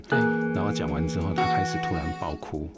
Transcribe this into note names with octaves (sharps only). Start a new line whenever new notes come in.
E3 A#3 G#4 F#6
F#4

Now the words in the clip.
对，然后讲完之后，他开始突然爆哭。